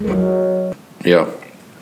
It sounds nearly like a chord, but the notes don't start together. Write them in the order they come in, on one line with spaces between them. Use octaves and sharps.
G#3 A#4 F#3 F#4